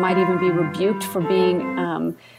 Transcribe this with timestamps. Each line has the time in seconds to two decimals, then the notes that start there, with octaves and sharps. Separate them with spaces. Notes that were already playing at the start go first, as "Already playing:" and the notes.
Already playing: F4
0.09 G3
0.28 G2
0.46 D#3
0.65 G2
0.83 G3
1.02 G2
1.21 F3 A4
1.40 G2
1.58 C4 C5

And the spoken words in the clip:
might even be rebuked for being um,